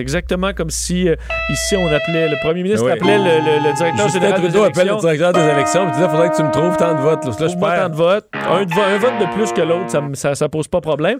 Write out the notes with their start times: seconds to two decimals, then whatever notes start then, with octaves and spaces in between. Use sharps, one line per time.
0.03 A#1
1.30 E5
3.03 C3 D#4 F4 G#4 A5 C6
5.34 D#4 D#5 F5
8.34 C#2
8.73 G4 A5
9.01 A#2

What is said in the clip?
Exactement comme si, euh, ici, on appelait, le premier ministre Oui. appelait le, le- le directeur Justin général des Trudeau appelle le élections. directeur des élections, puis disait, faudrait que tu me trouves tant de votes. Là, je perds. tant de votes. Un, un vote de plus que l'autre, ça, ça, ça pose pas problème.